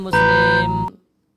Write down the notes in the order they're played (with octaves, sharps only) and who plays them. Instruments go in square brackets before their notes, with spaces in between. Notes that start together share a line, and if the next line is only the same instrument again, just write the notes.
[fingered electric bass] A1 [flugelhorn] B4 [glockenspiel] A#5 [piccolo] G6